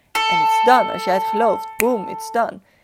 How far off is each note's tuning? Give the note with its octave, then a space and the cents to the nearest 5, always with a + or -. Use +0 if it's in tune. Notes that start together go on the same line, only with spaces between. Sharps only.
A4 +10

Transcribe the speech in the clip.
En it's done. Als jij het gelooft, boom, it's done.